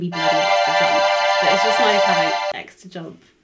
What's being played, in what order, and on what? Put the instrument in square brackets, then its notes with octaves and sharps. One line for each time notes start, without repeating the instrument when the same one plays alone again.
[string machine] D5 F5 G5 A5 B5 C7